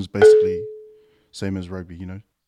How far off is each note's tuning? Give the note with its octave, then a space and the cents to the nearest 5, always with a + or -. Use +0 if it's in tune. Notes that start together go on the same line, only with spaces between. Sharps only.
A4 -40